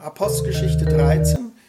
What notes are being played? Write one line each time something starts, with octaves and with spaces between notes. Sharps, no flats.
D2 C3 D#3 A4
D2 C3 D#3
D#2 D#3 A#4
D#3 D5